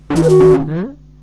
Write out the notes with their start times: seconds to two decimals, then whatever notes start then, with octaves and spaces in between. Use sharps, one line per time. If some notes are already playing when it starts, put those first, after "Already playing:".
0.16 E4
0.23 B4
0.30 F#4